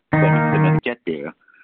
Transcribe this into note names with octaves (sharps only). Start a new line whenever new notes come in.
D#3 D#4
A#3
D#3